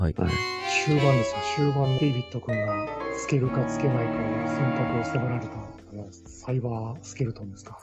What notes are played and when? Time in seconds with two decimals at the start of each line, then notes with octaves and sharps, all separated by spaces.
0.24 F#4 C6
0.60 F4 G4
0.97 E4 C#5
1.31 G#4
1.83 D5
2.49 D#5 A#6 B6
2.68 D#4 D#6
2.87 D3 A4
3.00 C2 C#5 C6
3.44 A#2 D#3 C#4 E4 C#5
4.34 F5